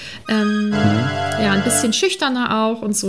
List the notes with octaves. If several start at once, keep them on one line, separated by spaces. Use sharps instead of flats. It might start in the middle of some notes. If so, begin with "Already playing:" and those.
D#6 G6 G#6
G2 D3 E5 F5 F#6 G#6